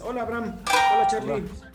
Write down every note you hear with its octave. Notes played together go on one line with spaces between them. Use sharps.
A#4 B4 G5 D6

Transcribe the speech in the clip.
Hola Abraham. Hola Charlie.